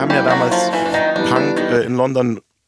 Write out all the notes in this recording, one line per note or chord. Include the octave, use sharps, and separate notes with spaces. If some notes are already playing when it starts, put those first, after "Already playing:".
Already playing: F#3 A#3 C#4 E4 A4
G3 G4
F#3 F#4
F3 F4
E3 E4
D4
D#3 D#4
E3 G3 B3 D4
D4
D#3 D#4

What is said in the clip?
haben ja damals Punk äh, in London